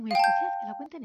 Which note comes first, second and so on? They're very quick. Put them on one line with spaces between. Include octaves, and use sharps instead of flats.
F5 G5 A5 G6